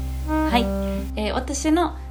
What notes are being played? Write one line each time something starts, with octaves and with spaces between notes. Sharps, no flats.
D#4
G3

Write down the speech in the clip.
はい、えー、私の